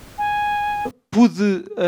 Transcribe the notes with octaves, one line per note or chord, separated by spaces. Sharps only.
G#5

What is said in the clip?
pude